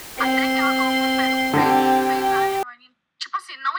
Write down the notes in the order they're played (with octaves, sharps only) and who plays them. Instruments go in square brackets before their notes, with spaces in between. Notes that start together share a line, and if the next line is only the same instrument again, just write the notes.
[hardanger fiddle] C4 C6
[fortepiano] D3 [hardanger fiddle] C4 G4
[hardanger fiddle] G4